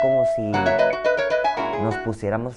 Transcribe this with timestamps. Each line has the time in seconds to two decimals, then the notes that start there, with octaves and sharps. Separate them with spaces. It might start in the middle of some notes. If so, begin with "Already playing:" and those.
Already playing: E5
0.53 C#3 F#3 A#3 F#5
0.66 C#5 E5
0.79 B4 D#5
0.93 F#4
1.04 B4 D#5
1.17 A#4 C#5
1.30 B4 D#5
1.44 E5 G#5
1.56 A#2 G#3 C#4 E4 F#4 A#4
1.73 G#4
1.91 F#4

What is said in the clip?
como si nos pusiéramos